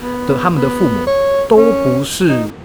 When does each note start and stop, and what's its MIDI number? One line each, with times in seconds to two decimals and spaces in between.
0.01 0.46 59
0.54 1.03 59
1.07 1.43 73
1.57 2.02 61
2.29 2.44 63